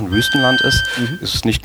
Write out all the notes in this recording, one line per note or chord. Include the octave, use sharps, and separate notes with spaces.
G6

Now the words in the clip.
ein Wüstenland ist, mhm. ist es nicht